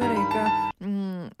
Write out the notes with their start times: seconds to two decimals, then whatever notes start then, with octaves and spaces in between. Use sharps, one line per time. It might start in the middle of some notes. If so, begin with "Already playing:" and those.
0.01 G2 D#3 G3 A#5
0.16 B5
0.31 A5
0.46 A5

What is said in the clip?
arī, ka mm,